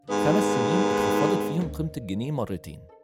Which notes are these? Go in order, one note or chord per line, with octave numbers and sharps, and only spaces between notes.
D#2 G#2 B3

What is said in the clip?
خمس سنين اتخفضت فيهم قيمة الجنيه مرتين